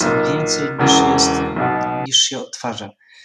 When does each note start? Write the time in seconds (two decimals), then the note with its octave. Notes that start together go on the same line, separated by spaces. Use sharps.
0.01 B1 A#2
0.78 E1 E2 C#3 E3
1.56 B1 B2